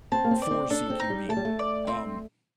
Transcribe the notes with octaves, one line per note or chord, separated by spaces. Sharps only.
C4 A5
A#3
C4
D5
C4
D4 A4
C4
D#4
G3
A3 A5
G3
A3
D5
C4